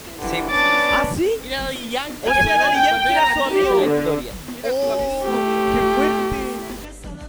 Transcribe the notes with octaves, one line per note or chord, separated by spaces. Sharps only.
G2 D3 E3
B3 C#4 D4 D6 A6
G#5
G5
A#5
G4
D3
A3 G4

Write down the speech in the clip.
Sí, pues. ¿Ah, sí? Era Daddy Yankee. O sea, Daddy Yankee era su amigo. la historia. ¡Oh! ¡Qué fuerte!